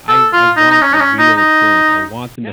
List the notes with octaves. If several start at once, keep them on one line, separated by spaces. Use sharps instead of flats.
A4
F4
D#4
D#4
C#4
D#4
C#4
D#4
D#4